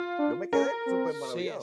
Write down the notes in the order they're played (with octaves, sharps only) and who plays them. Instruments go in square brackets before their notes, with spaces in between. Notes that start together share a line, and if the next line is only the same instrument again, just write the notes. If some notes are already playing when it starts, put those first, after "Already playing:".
Already playing: [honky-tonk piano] F4
[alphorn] D4
[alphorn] C#4 [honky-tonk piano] A#4
[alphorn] C4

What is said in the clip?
Yo me quedé súper maravillado.